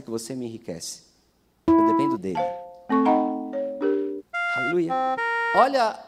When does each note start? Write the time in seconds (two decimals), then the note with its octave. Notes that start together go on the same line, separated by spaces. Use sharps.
1.68 E4
2.35 C5 F5 A5
2.89 A3 C4 A4 C#6
3.05 D#4 D#5 F#5 G5 A#5 B5
3.53 C#5
3.81 D4 G4 A#4
4.34 F5
4.89 C4
5.18 A#4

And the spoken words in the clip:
que você me enriquece. Eu dependo dele. Aleluia. Olha